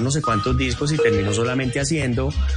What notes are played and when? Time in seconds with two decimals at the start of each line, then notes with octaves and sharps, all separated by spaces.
0.24 D#6
0.99 A#4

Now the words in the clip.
no sé cuántos discos y terminó solamente haciendo